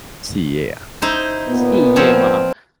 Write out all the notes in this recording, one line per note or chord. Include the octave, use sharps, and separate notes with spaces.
D#4 E4 C5
A#2 B3
F3 C4 C#5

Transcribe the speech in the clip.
企业啊？企业吗？